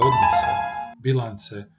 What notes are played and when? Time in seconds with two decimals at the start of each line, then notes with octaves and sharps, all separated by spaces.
0.02 B5
0.12 A5
0.22 G#5
0.33 F5
0.43 G#5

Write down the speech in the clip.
odnose, bilance